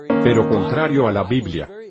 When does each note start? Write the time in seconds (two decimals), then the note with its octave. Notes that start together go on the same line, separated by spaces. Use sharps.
0.10 D#3 A#3 C#4